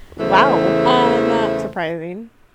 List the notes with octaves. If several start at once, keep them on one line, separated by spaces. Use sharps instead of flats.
E2 C#3 E3 A3 E4 C5